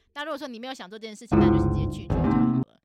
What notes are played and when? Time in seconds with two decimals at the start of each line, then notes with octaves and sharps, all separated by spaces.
1.32 G1 C#2 G#2 G#3 E4 F4
2.10 G#1 E2
2.24 C3 A3 A#3 D#4